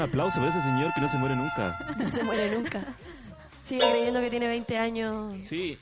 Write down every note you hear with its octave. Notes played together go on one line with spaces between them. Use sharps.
F5 A5
C5
A#4 C5 D5 F5 A#5 B5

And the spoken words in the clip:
aplauso para ese señor que no se muere nunca. No se muere nunca. Sigue creyendo que tiene 20 años. Sí,